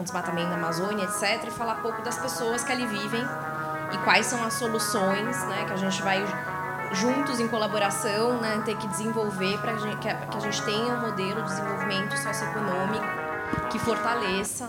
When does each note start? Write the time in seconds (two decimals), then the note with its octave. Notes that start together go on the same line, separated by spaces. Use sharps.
0.08 B3
0.23 E3
0.39 D#4
0.54 G#3
0.69 E4
0.84 G#3
0.99 G#3
1.14 E4
1.30 D#4
1.45 G#4
1.60 E3
1.75 G#4
1.91 A3
2.06 E3
2.21 E3
2.36 E3
2.52 C#4
2.67 C#4
2.82 E4
2.97 C#4
3.12 B3
3.27 D#3
3.43 D#3
3.58 D#3
3.74 D#4
3.89 F#3
4.04 B3
4.19 B3
4.34 C#5
4.50 C#5
4.65 D#4
4.80 G#3
4.95 F#3
5.10 C#4
5.26 F#3
5.41 B2
5.56 E3
5.71 E3
5.86 E3
6.02 E3
6.17 D#4
6.32 B3
6.47 F#3
6.63 B3
6.78 A4
6.93 A3
7.08 D#4
7.23 C#5
7.38 C#5
7.53 C#5
7.70 D#4
7.85 A4
8.00 D#4
8.15 D#4
8.30 E3
8.45 G#3
8.60 A4
8.76 E4
8.91 E4
9.07 E4
9.22 B3
9.37 G#3
9.53 G#3
9.67 F#4
9.82 B3
9.98 A2
10.13 B3
10.28 A2
10.43 C#4
10.58 G#3
10.74 C#3
10.89 G#3
11.05 E4
11.20 E4
11.35 D#3
11.50 D#3
11.65 A3
11.80 C#4
11.96 C#5
12.11 C#4
12.26 A3
12.41 E3
12.56 C#3
12.71 C#3
12.87 D#3
13.02 F#4
13.18 D#3
13.32 G#3
13.48 D#4
13.64 B2
13.79 D#4
13.93 G#3
14.09 C#3
14.24 B3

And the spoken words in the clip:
o desmatamento na Amazônia, etc., e falar pouco das pessoas que ali vivem e quais são as soluções né, que a gente vai juntos em colaboração né, ter que desenvolver para que, a, gente tenha um modelo de desenvolvimento socioeconômico que fortaleça